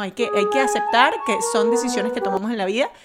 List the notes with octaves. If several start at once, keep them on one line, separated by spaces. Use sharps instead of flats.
G#4
G#5
G#5
A5
C#6
A#4
B3
B4
G4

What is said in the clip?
Hay que, hay que aceptar que son decisiones que tomamos en la vida.